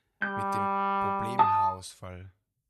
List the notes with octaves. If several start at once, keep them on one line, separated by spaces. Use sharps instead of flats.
G3 G6
A5 D#6